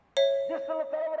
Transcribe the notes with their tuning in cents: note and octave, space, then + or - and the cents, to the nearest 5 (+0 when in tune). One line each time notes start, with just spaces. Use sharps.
C#5 -15 E5 +5